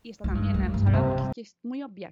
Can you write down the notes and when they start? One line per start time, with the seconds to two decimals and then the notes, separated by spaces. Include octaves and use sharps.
0.24 G#2
0.35 G2
0.54 F#2
0.74 G2
0.86 B2
0.93 C3